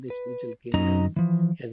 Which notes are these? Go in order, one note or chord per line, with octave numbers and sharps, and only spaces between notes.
B4
F#2 F#3 C#4 D#4 D#5 A#5
E3 F3